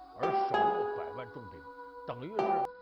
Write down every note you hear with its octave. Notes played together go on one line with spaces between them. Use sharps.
G4
G#4
G4